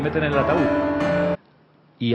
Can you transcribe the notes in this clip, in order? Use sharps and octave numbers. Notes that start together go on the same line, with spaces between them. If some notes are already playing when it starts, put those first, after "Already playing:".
Already playing: E1 D2 D3 G3 A#3 A4
G1 G2 D3 C#5
E4
C#4
D4
E4
D4
F1 F2 D3 D4